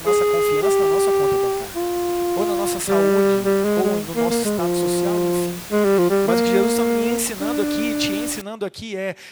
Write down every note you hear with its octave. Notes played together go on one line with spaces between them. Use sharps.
G#4
G4
F4
G3
G3
G#3
G#3
A#3
A#3
G#3
F3
G#3
G3
F3
G3
A#3
D4